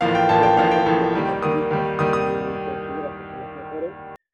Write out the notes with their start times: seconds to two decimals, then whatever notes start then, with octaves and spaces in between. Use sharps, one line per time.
0.01 A1 A2 F3 A#3 F5
0.15 G5
0.29 A1 A2 F3 A#3 A5
0.43 G5
0.57 A1 A2 F3 A#3 F5
0.71 G5
0.86 A1 A2 F3 A#3
1.14 D#2 D#3 G3 A#3
1.42 D#2 D#3 G3 A#3 D#6
1.71 D#2 D#3 G3 A#3
1.99 D#2 D#3 G3 A#3 D#6
2.13 D#6